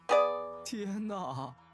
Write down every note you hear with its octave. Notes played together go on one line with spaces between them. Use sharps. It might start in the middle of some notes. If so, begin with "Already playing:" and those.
B3 G#4 D5